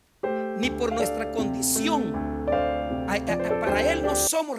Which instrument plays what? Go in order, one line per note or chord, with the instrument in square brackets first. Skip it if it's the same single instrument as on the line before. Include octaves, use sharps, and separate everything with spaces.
[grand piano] A3 G4 C5
D2
F5
D2 A4 D5
C3
A3
D2
D5
D2 C5 F5
C3
F3 D5
C5
A4 D5
D2 G4 C5
D4 G4